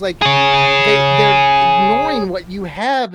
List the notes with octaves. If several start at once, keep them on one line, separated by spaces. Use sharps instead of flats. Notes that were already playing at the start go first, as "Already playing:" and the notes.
G#4 C#5